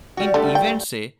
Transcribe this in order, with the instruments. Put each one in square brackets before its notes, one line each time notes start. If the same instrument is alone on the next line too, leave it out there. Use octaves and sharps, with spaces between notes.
[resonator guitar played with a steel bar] G3 F#4
[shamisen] D3 [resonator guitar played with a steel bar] G3 A3
[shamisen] G5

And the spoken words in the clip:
इन इवेंट से